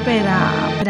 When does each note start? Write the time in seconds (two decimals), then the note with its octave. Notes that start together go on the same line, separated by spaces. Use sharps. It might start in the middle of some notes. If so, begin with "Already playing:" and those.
Already playing: F2 D#3 A3 G5 A5
0.26 D#5